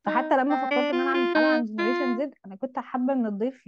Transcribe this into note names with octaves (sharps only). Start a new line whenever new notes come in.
D#4
C4
D4
F4
F4
D#4
F4